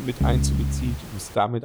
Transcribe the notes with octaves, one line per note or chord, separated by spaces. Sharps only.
C#2